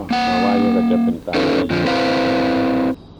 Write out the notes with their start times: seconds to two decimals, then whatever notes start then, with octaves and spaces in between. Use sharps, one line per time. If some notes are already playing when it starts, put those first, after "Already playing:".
0.11 A#3 F#5
1.34 C#4 D#4 F4 A4 B4
1.70 F2 D3 F3
1.85 C4 E4 B4 C5 F5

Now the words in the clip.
เอาไว้ก็จะเป็นการดี